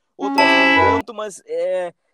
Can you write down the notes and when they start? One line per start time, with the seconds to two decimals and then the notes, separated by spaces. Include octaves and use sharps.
0.22 C#4
0.38 C3 E4 A5
0.76 F#2 B4